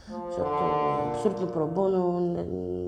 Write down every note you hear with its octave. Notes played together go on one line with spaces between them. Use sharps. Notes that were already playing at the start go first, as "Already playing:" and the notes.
F3
D3
A#2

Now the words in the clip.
Защото е абсолютно пробоно,